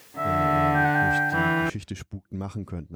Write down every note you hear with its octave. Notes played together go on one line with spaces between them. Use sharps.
D3 E5
G5
F#5
G5
E3 G5